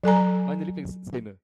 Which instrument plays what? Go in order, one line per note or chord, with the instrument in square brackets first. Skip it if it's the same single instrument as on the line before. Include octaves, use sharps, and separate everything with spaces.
[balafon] F#3 A4 G#5 A#5